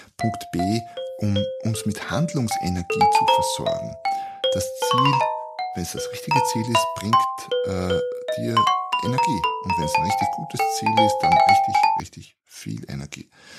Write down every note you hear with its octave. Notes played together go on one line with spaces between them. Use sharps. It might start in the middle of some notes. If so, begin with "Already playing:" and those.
F5
F5
C5
C5
A4
D5
G5
A4
G#5
A5
C5 A#5
E5
G5
C5
B4 A5
C#6
C6
B5
A#5
D#5 A5
F#5
B4
A#5
B4 A5
E5 B5
G5 C6
B4
B4
D#5
C6
F#5 C#6
B5
B4
A#5
A4 B5
A#5
C5
A5
G5
F5 G#5
A4 G5
A5
C5 G#5
G5
G#5
E5 G5
G5
G5 G#5
A5